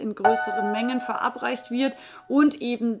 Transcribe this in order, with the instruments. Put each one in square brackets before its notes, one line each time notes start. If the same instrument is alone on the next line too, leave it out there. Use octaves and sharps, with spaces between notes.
[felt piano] D#5 F#5 A5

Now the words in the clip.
in größeren Mengen verabreicht wird. Und eben